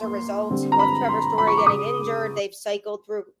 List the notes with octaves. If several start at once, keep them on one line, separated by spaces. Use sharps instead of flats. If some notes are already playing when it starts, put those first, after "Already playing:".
Already playing: A#3 C6
D3 G3 C4
A#5
B5
C6
B5
C#6
D6
C#3 D#6